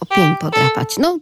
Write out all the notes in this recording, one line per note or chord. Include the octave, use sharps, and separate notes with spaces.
G4
A4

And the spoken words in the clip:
o pień podrapać. No